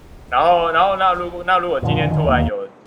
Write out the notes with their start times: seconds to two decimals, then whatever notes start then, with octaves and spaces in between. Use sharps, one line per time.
1.82 F2 A#2 D3 F3
1.99 D3 E3
2.11 D#3
2.24 D#2 A#3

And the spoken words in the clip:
然后然后那如果那如果今天突然有